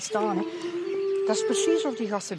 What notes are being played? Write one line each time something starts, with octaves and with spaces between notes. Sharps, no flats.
A4
F4
E4
F4
F4
F4
G4
A4
G4
A4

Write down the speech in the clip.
staan. Hè? Dat is precies of die gasten